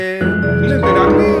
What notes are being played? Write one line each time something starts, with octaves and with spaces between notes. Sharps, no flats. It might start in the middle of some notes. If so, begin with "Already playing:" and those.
F2 E3 F#3 G#3 E4 F#6
C3 G#4 D5
C#2 F#2 F4 A#5 C#6 C#7
D2 G3 G#3 C#4 D#4 C6